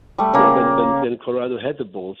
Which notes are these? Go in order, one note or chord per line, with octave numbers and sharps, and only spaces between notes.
G3 A3
C#3 A#3